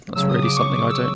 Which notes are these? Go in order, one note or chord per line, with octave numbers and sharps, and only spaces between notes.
C#3 F#3 E6
D#6
D6
C#6
D6
E6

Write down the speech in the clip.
that's really something I don't